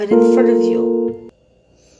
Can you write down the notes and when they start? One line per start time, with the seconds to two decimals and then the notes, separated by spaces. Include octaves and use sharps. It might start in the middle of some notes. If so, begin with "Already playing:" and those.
0.11 A#3 F4 A4 A#4